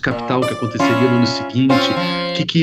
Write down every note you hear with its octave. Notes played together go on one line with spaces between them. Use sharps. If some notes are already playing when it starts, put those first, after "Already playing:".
A#2
D5
C#4 E4 F4
C4 C#4 F4
F3